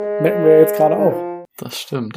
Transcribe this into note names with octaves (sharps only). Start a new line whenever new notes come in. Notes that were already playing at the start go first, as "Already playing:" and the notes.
Already playing: G#3
D#3
F3